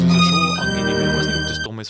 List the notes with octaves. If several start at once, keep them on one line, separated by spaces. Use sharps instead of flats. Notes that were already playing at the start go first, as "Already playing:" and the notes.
Already playing: F2 C3 F3
D#6
D#2 D#3 G3 G6